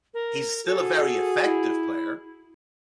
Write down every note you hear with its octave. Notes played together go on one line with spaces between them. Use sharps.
A#4
F#4 G#4 A4
E4